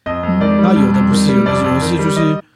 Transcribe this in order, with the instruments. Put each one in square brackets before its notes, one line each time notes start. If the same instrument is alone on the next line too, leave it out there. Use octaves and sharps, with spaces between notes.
[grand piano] F2 D#5
F2
D#3 D5
G3
F2
F2
D#3
G3
F2 D5
F2
D#3
G3
D#5